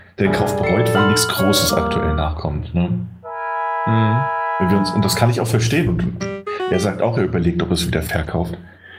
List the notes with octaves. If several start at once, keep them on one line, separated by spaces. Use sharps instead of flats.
C2 G2 G3 G#4
A4 C7 C#7
F#5 B5 C6 F6 F#7
G2 C#5
G3 A#3 D6
A#4 E5 G#5 B5
G3
G#4
F#4
G4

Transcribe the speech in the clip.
den Kauf bereut, weil nichts Großes aktuell nachkommt. Ne? Mhm. Wir uns, und das kann ich auch verstehen. Und er sagt auch, er überlegt, ob er es wieder verkauft.